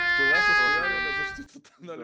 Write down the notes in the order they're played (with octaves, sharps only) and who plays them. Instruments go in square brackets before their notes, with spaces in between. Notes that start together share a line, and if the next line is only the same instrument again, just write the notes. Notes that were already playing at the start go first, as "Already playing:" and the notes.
Already playing: [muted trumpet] F4
G#4
G4